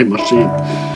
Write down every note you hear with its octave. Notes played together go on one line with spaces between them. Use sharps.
E4 B5
D3
D3
E4